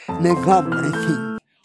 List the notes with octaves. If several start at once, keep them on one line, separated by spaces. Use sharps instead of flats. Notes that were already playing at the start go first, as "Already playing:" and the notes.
F2 A5
C6
C4
E6
E3
F6
A3 G6